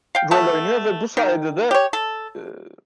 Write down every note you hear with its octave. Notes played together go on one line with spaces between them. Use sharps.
F5 G5
A3 B3 A4 A5
D#3
G4 C#5
A4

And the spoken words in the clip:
rol oynuyor ve bu sayede de e,